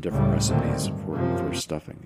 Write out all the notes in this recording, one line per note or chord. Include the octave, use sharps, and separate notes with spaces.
C#2 A2 C#3 G3
A#2 D3 D#3 F#3 A3 C4
G2
F#2 C3 F3 A#3